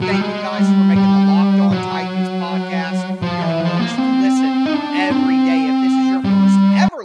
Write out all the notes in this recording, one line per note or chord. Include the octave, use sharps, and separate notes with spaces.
F#3
G3
G#3
G3
G3
F#3
F3
E3
F3
A#3
C4
D#4
D4
C4
G3